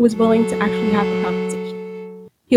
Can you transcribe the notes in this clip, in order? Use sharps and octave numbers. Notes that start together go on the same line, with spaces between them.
F#3 A4